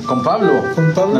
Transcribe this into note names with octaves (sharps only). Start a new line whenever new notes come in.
D6
G4
G4
B4
A5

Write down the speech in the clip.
Con Pablo. Con Pablo.